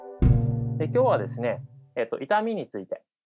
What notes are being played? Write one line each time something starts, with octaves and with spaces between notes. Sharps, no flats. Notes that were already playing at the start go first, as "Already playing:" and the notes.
A#2 C#3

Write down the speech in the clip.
で、今日はですね、えっ、と、痛みについて。